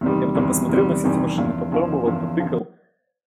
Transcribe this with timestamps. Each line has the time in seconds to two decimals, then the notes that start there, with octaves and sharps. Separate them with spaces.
0.01 E2 C3 D#3 G3
0.35 E2 C3 D#3 G3
0.69 E2 C3 D#3 G3
1.04 E2 C3 D#3 G3
1.37 E2 C#3 F3
1.72 E2 C#3 F3
2.06 E2 C#3 F3
2.40 C#3 F3